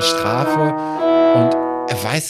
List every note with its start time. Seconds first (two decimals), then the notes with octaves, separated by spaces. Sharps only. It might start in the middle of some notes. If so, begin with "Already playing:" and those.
Already playing: E3
0.42 D#3 D#4
0.96 B2 E4